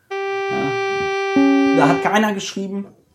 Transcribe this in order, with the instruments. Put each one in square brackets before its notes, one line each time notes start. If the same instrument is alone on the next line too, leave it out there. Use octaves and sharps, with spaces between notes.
[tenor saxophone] G4
[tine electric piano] C#4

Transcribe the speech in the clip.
Ja. Da hat keiner geschrieben,